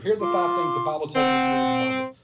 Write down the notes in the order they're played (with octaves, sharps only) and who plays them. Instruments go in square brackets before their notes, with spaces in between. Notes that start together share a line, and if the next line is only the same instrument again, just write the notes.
[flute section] F4 C6 D6
[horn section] C4 [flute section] F#5